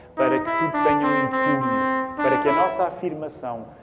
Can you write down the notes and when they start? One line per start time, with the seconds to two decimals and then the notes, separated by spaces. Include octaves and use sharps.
0.18 D#4
0.46 E4
0.74 D4
1.03 C4
1.32 C4
1.61 C4
2.19 D4
2.46 E4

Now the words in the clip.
para que tudo tenha um cunho, para que a nossa afirmação